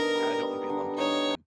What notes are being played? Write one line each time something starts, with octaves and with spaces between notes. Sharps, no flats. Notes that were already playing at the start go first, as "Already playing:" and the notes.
Already playing: D3 B3 D#4 A#4
G3
B3
D3
D#4 C#5